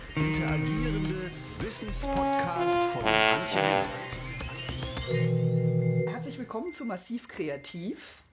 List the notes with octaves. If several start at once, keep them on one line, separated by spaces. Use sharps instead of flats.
D#3
C#4
F4
A2
G2
B2 D#3 E3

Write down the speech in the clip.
interagierende Wissenspodcast von Antje Hinz. Herzlich willkommen zu Massiv Kreativ.